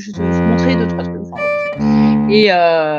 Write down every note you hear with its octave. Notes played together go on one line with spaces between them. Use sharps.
F2
D5
D2